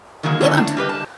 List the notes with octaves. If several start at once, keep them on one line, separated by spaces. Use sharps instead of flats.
D#3 E3 F#3 G#3 A#3
D3 B3 C#4 E4
D4
G3 G4 B4 D#5
A5